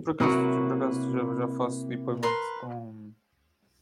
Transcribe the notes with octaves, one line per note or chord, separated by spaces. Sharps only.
C3 F#3 A#3 E4 F#4 A#4 B4
A#4 B4 C6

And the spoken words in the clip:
por acaso, por acaso já, já faço deployment com.